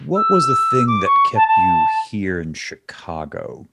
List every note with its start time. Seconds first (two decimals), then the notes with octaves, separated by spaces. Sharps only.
0.16 E6
0.87 D6
1.06 C#6
1.36 A5
1.48 A5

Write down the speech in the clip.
What was the thing that kept you here in Chicago?